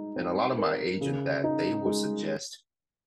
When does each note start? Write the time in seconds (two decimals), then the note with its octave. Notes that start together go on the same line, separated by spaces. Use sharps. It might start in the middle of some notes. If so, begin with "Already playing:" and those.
Already playing: G#3 D#4
0.16 C4
0.58 A#4
1.01 C#3
1.44 D#4
1.86 G#3